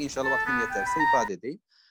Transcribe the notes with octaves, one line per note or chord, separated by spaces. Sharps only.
A4
B3
G5
B5
A#5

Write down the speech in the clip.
İnşallah vaktim yeterse ifade edeyim.